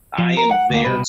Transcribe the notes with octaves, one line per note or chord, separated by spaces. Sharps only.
F3
A#4
F#5
D2 A#3
C2 B2 B4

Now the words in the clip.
I am there